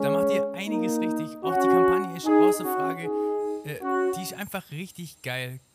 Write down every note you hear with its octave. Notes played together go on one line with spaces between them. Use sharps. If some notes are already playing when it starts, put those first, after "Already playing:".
Already playing: G#3 C#4
A#3 D#4
C#4 F#4
D#4 G#4
C#4 F#4
D#4 G#4
C#4 F#4